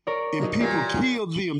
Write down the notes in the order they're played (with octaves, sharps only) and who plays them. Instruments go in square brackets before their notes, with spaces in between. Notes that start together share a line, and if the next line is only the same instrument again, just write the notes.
[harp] A#4 C#5 D5
[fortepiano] F3 F#3 D#4
[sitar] A#2 [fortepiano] E3 G3 A#3